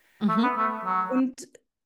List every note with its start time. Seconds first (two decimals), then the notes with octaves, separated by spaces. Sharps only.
0.29 A3
0.43 B3
0.57 A3
0.85 F#3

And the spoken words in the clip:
Mhm. Und